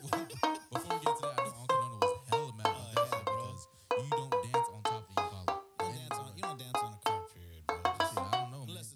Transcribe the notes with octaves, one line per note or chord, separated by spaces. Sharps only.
E4
D#4
E4
A4
A#4
D5
C#5
C5
B4
A#4
A4
D5
C#5
C5
B4
A#4
B4
A#4
A4
G#4
G4
A4
G#4
G4
G#4
A4
A4
F#4
E4
C4
F#4